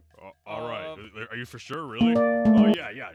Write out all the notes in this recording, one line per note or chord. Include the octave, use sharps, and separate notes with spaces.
A#3
D5
A3
G#3